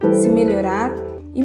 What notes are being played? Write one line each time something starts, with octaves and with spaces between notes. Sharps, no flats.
E3 G3 A4 B4 C5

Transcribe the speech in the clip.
se melhorar e